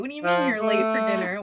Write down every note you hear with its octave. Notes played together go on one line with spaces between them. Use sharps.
F3
A3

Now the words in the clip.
What do you mean you're late for dinner?